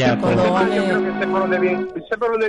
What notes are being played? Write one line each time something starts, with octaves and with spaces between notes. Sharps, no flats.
G#3 C4
F#4